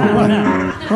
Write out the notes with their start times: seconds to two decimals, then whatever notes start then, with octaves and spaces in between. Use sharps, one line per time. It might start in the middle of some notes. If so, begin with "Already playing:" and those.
0.03 G#2 G#3
0.46 F#2 F#3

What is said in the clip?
No, Right. no.